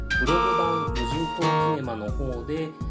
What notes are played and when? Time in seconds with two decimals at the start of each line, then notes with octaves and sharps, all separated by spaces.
0.10 G6
0.27 A3 A#3 D6
0.96 A#5
1.42 D#3 A#3 D#4 C#6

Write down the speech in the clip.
ブログ版無人島キネマの方で